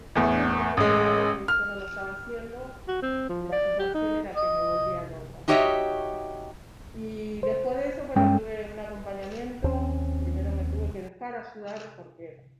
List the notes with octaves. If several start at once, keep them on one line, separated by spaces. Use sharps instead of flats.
E2 A2
A1 G#3
F6
F#4
C4
F3
D5
G4
D#4
D#5
D#4 F#4 G4 C#5 D#5 E5
C5
G2 G#3 C#4 G5
D#2 C4 C#4